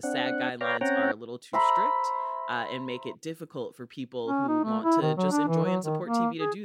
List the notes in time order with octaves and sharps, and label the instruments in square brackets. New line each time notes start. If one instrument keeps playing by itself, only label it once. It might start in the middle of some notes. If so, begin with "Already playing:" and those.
[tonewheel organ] C4 D4 F#5
B4 C#5 D5 F5 G5 A#5
C4 C#4 C#5 F#5 G5 A#5
[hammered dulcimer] C5 E5 A#5 B5
[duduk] C#4
D#4
A3
E4
D#3
F#3
D4
E3
F#3
D#3
A#3
G#4